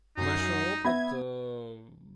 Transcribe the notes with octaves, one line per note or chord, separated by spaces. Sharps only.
F#2 D#4 C7
B3 E5 B5 G#6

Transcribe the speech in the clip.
большой опыт э,